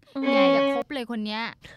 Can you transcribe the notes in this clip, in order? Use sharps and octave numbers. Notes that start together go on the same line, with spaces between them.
C#4